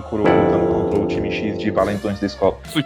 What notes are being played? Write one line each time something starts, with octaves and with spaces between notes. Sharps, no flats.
G1 F2 E4 D5 F#5